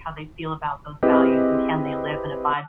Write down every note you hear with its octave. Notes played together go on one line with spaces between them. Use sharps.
C4 E4 G4 G#4 B4 D#5